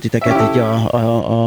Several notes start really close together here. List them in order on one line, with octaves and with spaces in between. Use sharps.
E5 C#4 G4 E4 A4